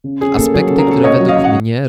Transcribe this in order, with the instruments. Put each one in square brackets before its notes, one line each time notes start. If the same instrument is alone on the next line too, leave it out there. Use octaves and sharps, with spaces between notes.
[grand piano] C#3
[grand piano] C#4 [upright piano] G#4
[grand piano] A#3 [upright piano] A4
[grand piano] F#3 [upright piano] G#4
[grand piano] C#3 [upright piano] A4
[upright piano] G#4 A#4
[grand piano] C#4 [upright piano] A4
[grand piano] A#3 [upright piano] C#5 D#5
[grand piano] F#3
[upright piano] D#5 F5
[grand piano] C#3
[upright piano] F#5